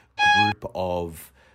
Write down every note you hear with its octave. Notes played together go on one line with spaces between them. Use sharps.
G#5